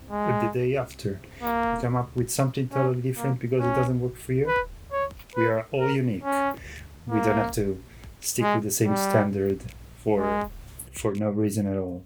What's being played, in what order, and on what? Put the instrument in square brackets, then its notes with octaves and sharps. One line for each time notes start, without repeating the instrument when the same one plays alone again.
[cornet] G#3
A#3
C#4
A#3
C#4
B4
C#5
B4
A#4
C#4
A#3
G#3
G3
G#3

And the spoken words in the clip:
the, day after you come up with something totally different because it doesn't work for you we are all unique we don't have to stick with the same standard for for no reason at all.